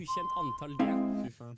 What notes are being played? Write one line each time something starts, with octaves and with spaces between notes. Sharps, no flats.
C6
G#3 C4 E4 F5